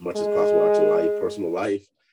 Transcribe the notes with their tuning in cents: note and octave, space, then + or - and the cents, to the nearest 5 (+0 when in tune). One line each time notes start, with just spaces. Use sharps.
G#3 +0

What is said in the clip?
much as possible out your life, personal life.